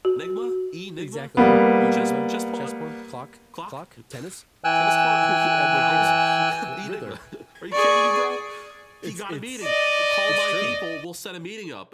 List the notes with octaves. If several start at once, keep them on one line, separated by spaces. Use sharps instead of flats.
F#4
G3 A#3 B3
E3 G5 G#5 E6 F#6
G#4 D5 C#6
D5 D#5